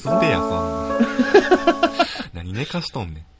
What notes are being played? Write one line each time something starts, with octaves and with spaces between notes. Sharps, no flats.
A3 C#4
C#5